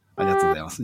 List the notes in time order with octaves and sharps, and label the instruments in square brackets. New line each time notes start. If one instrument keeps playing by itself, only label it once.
[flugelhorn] G4